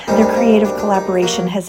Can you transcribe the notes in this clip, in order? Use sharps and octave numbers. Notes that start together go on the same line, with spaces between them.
D2 C3 D#3 G3 D#4
D4
A#3
D4
D4
D#4
F#3 A#3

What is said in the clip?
their creative collaboration has